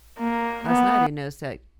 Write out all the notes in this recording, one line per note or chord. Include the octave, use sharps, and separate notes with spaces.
A#3
B3